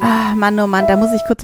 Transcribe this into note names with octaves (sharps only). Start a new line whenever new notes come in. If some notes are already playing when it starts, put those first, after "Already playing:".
Already playing: B5
E5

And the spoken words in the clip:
Ah, Mann, oh Mann, da muss ich kurz